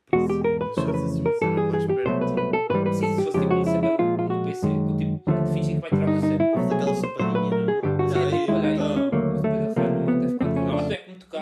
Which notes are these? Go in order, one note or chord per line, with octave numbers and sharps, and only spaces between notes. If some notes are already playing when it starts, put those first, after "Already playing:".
E2 B2 G#3 F#4
G4
A#4
B4
F2 C#3 E3 A3 C5
A#4
B4
A#4
G2 E3 G3 A4
G#4
G#4
G4
C2 B2 F#3 A3 C5
B4
B4
A4
G#2 E3 G3 B4
B4
A4
G4
F2 C#3 F3 G#3 G4
F#4
E4
E4
A#2 F3 G#3 F4
F4
F#4
F#2 D#3 G#3
D#2 D3 F3 A3
G2 D3 G3
D#4
D#4
E4
C2 B2 F#3 A3
G#4
G#4
C5
A#2 F#3 A3 C5
B4
A#4
G#4
G2 D3 G3 G4
F#4
F#4
F4
D#2 D#3 G#3 E4
D#4
D4
C#4
D#2 D3 F#3 A3 A#3
A3
C#2 C3 F3 A3 A#3
B3
F2 C#3 F3 A3 C4
C#4
D4